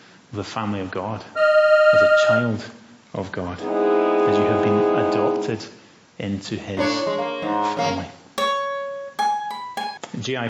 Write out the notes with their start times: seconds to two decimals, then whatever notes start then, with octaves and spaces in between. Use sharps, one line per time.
1.36 D#5 F6
3.60 G#3 B3 C4 D#4 E4 G#4
6.77 A2 D4 C#5
7.07 G#3
7.18 A#3
7.42 G#2
7.77 A#3 C#4
8.38 C#5
9.19 G#5
9.51 B5
9.77 G#5